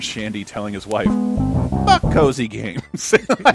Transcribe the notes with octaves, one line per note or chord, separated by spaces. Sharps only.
G#3 B3
G1 C4
B1 F2 G#2 B2
C2 F#2
D#1 D2 E3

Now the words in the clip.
shandy telling his wife, fuck cozy games.